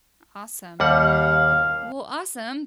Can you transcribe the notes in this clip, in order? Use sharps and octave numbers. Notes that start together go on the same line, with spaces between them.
D#2 G3 F5 F#5